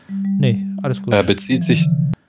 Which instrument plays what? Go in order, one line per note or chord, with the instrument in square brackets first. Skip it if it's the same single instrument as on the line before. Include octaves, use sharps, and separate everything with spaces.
[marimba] G3
G3
F3
E3
D3
C3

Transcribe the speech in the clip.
Nee, alles gut. Äh, bezieht sich.